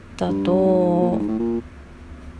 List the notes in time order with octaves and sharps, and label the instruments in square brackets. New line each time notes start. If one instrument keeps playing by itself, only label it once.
[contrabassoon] G2
G#2
A#2
A2
G#2
A2
A#2